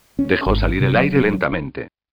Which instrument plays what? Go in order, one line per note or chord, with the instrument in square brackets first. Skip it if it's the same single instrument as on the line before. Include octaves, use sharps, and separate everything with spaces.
[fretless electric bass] C#4
G#1
C3
F#3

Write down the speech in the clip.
Dejó salir el aire lentamente.